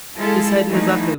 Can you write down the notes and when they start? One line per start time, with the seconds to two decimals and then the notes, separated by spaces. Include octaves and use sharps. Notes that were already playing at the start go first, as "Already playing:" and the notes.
0.15 F3 G#3 E4 F4 A4
0.67 E3 F3 G3 A3 D#4 E4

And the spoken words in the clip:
ist halt eine Sache.